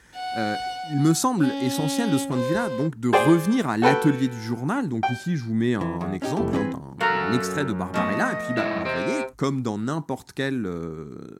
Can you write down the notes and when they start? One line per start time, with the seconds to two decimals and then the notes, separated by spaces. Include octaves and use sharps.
0.15 F#5
1.40 C#4
2.33 C5
3.13 G#4 C5 D5 G5
3.82 F#4 A4 B4 G5
5.03 G5
5.81 E3
6.01 E2
6.22 C#4 D#4 G4
6.37 F1 A3 E4 G4
6.53 E3 C4 G#4 B4
7.00 F#2 F#4 A4 A#4 F5 A#5
7.94 F3 A3 B3 D#5
8.57 G#2 E4
8.85 G4 C5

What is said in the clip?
il me semble essentiel de ce point de vue-là donc de revenir à l'atelier du journal. Donc ici je vous mets un, exemple, hein, un, extrait de Barbarella et puis bah vous voyez comme dans n'importe quel